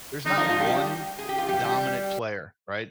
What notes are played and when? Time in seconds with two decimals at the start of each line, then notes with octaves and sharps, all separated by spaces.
0.25 D3 D4 D#4
0.37 F3 F4
0.49 F3 F4
0.60 G3 G4
1.19 G#4
1.29 G4
1.38 F4
1.49 G3 G4
1.64 G3 G4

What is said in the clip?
There's not one dominant player, right?